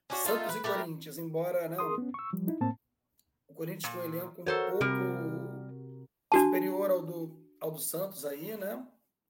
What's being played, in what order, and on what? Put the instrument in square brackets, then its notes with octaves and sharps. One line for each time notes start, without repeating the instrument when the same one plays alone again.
[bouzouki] C#4 D4 F#4
A3 D#4 F4 A4
B4
A3 G4 A#4 B4
[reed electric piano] G#4 A#4 C6 D#6
B3 C#4
C#6 E6
F3 G3
D#4 E4
A2 A#3 C4 A5
[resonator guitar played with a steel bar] A#2
[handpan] F#4 A#4 [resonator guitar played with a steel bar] A4 C5 C#5
[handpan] C3 [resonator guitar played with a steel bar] G3 A#4
[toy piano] D4 F#4 A5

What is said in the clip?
Santos e Corinthians, embora não, né, o Corinthians com um elenco um pouco superior ao do, ao do Santos aí, né?